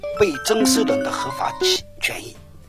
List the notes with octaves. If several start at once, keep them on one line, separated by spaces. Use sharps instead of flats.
D5
E6
G6
F5
C4
D#4
C#5
F#6
B5
C6
A#5
F#4